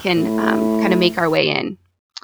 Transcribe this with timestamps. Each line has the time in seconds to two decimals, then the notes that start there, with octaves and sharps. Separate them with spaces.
0.16 A2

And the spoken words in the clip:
we can um, kind of make our way in.